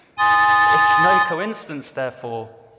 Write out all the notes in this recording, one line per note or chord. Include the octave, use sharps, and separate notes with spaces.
G#5 C6 D#6 A6